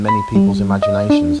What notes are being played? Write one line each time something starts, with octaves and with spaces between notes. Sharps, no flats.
B5
G3
D#5
D4